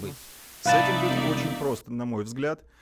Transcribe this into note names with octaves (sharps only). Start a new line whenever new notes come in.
C2 D#4 B4 D5 E5 F5 A5
E1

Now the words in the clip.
быть? С этим быть очень просто, на мой взгляд.